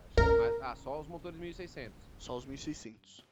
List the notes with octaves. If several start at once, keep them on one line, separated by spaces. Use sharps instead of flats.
C#4 A#4